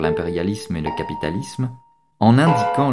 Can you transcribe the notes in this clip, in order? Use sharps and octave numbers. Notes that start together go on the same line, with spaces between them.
A4
A#5
B4 F5 A5 B5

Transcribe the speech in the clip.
l'impérialisme et le capitalisme, en indiquant